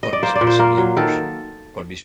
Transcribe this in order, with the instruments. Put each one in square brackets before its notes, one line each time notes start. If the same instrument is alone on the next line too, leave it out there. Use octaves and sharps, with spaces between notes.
[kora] D#5
D5
A#3 C5
D5
A#2
C5
A#3 A#4
F#3
D#3 A4